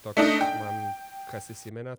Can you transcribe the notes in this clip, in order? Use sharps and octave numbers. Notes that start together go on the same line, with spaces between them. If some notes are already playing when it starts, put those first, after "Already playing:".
A3 D4 D#4
G5